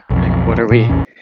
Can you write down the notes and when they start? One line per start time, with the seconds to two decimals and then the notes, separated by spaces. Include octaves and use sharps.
0.10 B1 F2
0.71 A#2
0.89 A#1 E2 C#4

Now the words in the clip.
like, what are we